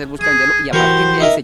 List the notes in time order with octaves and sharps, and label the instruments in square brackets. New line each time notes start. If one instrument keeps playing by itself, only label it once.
[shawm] G#4 [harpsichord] D#6
[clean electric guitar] E3 F#4 G4 [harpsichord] A#4 A#5 [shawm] C5
[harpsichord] D#4 E4 A#4